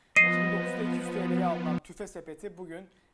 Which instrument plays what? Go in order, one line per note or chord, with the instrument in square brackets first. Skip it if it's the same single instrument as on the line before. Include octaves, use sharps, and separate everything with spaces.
[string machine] F3 B3 [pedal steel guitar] D#5 [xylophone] C7 D#7